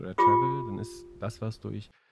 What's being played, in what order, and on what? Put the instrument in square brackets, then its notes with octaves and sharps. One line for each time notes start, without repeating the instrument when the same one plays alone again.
[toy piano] F4 G4 D6